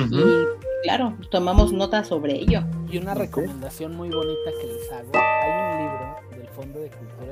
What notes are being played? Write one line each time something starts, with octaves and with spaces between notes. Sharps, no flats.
A#4
C5
F4
E3
A#4 G7
D#5 A5 D6 B6 E7